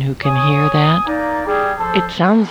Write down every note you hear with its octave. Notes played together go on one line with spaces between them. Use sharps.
C#5 G#5 D#6
A#3 D#4 D5
G3 G#4
F3 A4 C5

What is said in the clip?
who can hear that. It sounds